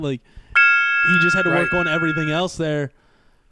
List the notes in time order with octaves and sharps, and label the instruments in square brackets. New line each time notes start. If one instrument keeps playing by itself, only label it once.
[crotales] F6 G#6 C#7 E7